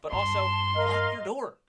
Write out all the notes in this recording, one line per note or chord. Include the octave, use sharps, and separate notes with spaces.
G2 A5 C6
A#4 D#5 F5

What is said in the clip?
But also, lock your door.